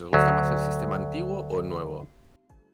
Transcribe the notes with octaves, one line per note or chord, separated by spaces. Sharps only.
D2 F#3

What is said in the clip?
¿Os gusta más el sistema antiguo o el nuevo?